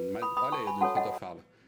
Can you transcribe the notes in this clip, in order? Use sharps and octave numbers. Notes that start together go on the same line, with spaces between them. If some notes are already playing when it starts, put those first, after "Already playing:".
Already playing: B4
B5 D#6
B5 D#6
A5 C#6
G#5 B5
F#4 A4 C#5 F#5 A5
D#5 F#5